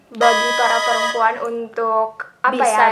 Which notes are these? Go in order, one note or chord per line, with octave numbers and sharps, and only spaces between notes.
D#5 B5 G#6